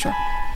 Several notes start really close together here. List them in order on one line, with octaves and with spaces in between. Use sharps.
G#5 A5 B5